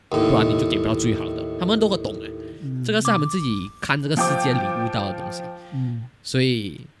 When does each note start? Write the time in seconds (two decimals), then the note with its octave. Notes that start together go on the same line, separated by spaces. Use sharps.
0.12 D#2 A2
3.05 D6
4.17 F3 G5 D6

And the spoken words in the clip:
不然你就给不到最好的，他们都会懂诶，这个是他们自己看这个世界领悟到的东西。嗯所以，